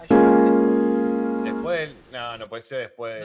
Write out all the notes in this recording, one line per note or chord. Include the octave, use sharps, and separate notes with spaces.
G#3 A#3 C#4 F4 G#4